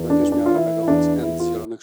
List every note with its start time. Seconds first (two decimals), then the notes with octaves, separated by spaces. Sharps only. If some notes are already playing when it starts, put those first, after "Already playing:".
Already playing: E2
0.10 D4
0.21 E3
0.32 D4
0.46 F4
0.54 E3 E4
0.83 E4
0.88 E2 D4
1.22 E2 E4
1.40 F4